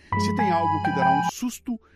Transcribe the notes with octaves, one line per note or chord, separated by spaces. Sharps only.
G2 F3 G#3 B5
G#5
G5
G5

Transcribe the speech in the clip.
Se tem algo que dará um susto